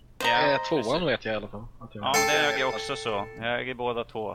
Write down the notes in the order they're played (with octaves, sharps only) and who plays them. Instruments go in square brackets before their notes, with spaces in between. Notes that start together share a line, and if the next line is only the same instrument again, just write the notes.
[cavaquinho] C5 D#5 A#5
[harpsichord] A4 G5 C6